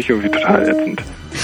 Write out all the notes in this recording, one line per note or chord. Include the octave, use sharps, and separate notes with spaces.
D#4
D#5
G4
D#4